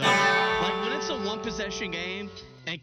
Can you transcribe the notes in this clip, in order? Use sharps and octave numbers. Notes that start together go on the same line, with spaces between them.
F#3 G3 A3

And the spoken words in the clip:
over. Like when it's a one possession game and